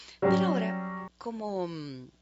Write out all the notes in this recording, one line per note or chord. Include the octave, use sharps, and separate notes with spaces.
F#3 G3 C#4